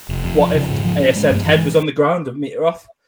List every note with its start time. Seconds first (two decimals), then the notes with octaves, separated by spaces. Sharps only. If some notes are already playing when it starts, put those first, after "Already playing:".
0.09 F1
0.24 F2
0.39 F3
0.54 C#3
0.70 G#2
0.85 F3
1.00 C#4
1.15 G#3
1.30 G2
1.45 E3